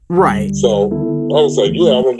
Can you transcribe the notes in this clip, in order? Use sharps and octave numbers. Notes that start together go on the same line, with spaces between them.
D2 D3 G3
D3 B3 E4 A4
E2 E3 A3